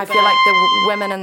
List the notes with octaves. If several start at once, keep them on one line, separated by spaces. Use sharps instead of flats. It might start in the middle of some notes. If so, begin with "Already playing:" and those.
C6
C6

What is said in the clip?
I feel like the women in